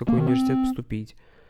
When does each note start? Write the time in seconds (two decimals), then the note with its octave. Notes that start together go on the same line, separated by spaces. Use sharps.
0.08 A#3
0.17 D#3
0.26 C4